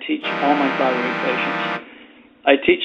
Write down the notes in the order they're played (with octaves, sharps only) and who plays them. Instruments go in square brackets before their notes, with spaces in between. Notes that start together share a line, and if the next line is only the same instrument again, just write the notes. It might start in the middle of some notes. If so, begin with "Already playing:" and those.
[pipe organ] E3 F3 G3 A#3 D4 D#4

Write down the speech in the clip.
teach all my thyroid patients. I teach